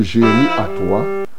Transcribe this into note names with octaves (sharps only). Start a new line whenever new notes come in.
G3 E4
F3
F3
E3
G3